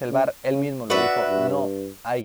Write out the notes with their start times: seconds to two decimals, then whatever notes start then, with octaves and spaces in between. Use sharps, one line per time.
0.10 C#3
0.50 C#3
0.89 F#2 D4 F#4 B4 E5
1.29 G2